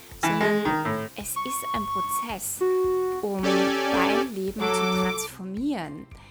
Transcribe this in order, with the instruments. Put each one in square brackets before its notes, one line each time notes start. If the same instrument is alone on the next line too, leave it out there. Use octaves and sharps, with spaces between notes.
[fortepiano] E3
G#3
D#3
A2
[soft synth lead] C#6
F#4
[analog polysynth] C#4 G4 A4 D5 G#5
[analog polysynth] F#3 [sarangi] A4 [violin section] D6